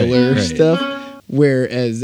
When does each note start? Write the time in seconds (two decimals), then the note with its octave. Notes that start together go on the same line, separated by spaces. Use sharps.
0.12 B3
0.72 C#4